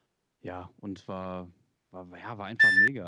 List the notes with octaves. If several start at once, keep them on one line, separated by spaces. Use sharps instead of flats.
A6